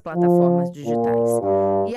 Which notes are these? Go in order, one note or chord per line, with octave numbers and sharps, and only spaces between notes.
F3
A#2
G2